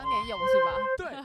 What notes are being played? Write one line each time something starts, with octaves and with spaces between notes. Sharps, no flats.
C6
C5
C5